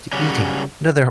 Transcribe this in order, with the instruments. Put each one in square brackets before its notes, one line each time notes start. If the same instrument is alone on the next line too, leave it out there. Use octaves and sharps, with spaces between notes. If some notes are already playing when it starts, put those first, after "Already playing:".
[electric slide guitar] C#3 F#3 G3 C#4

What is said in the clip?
to eating. In other